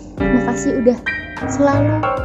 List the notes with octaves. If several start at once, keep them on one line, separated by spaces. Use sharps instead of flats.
C#3 G3
G6 A#6 B6 D7
G#1 C#2
A1
C5 C#5 G5 C#6 E6 F6